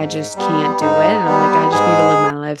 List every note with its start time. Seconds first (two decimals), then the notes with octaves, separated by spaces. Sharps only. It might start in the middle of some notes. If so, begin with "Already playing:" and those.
Already playing: G#2
0.36 G3 B3
0.81 G#2 D#4
1.26 G3 B3
1.72 G#2 G#4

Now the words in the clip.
i just can't do it and i'm like i just need to live my life